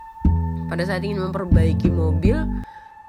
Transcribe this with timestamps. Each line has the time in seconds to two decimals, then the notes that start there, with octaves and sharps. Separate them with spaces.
0.25 E2
1.51 F2 A2
1.85 F2
2.25 G1